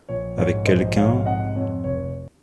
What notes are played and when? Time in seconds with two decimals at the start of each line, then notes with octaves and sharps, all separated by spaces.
0.09 A#1 C#5
0.38 G#2 C#5
0.67 A#1 C5 D#5
0.97 G#2 C#5 F5
1.26 C3 D#5 F#5
1.56 F2 C#5
1.84 F1 C#5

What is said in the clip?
avec quelqu'un